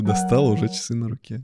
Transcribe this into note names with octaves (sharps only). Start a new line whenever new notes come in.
F#3 A#4 F#5